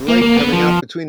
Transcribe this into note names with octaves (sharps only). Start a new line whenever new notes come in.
A#3
A#3
B3
F3